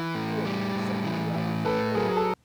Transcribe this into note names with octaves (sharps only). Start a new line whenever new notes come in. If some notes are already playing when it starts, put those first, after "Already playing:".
Already playing: E3
A2
G3
A2
E3
A2
A3 A4 B4
F#3 G#4 A#4
G#4
A4